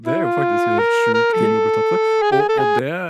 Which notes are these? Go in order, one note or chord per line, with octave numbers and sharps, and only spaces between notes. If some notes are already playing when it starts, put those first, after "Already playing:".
E4
F4
A#4
A#4
A4
G#4
G4
G#4
A4
G#4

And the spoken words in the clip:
Det er jo faktisk en helt sjuk ting å bli tatt for. Og, og det,